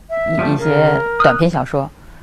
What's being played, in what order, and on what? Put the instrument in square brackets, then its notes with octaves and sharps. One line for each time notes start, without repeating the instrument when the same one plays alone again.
[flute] E5
[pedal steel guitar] F3 G3 A3
[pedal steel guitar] C#3 [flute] A#4
[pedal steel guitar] D#6 F6 F#6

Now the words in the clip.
一一些短篇小说，